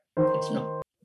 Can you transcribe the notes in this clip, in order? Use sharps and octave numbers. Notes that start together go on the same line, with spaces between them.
D#3 C5